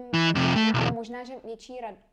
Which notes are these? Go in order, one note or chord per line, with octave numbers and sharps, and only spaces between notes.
E3
F2 C3
A3
B1 E2